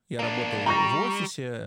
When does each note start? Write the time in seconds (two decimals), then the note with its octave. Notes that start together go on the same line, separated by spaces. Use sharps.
0.19 A#3 D4
0.66 G3 A#5 C#6 A#6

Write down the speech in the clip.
я работал в офисе